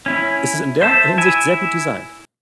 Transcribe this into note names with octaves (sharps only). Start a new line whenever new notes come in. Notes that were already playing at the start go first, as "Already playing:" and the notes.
C#4 E4
C5 E5 A5
E4 E5 G#5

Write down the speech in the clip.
ist es in der Hinsicht sehr gut designt.